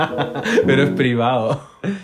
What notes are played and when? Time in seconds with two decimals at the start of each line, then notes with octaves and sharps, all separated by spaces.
0.08 A#3 E4 B4 D#5
0.62 A#2 F#3 C#4 E4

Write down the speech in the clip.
Pero es privado.